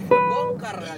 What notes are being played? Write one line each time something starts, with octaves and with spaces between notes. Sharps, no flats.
B4